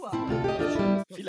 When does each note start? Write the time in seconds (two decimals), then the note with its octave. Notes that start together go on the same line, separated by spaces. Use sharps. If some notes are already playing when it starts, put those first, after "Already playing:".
0.12 C4 E4 A5
0.27 D2 C3 F4 A4
0.44 G4 D#5
0.59 D4 F4 A4 D#5
0.75 G3 E4